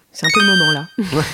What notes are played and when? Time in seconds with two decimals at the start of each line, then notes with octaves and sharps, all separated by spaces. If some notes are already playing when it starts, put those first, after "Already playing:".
0.24 A#6
0.30 C#7
0.35 D#6
0.40 G6